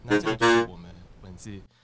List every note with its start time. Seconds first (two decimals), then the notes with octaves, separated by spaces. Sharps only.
0.11 G#2
0.25 A2
0.41 A#2